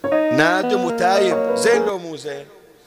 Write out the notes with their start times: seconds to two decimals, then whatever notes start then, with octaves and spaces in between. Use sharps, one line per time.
0.04 C#5
0.11 D#4 D#5
0.63 B3
0.89 A#3
1.14 D#5
1.31 C#5
1.49 B4
1.65 A#4
1.73 G#4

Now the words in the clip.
نادم وتايب زين لو مو زين؟